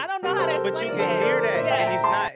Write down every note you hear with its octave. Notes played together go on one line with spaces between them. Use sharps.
C3 G3 G4 A#4
A4 C5
D3 F3 A3 A#4 D5
A4 C5
A4 C5
A#4 D5
A#2 A3 C5 E5
E5 G5
G5 A#5
A5 C6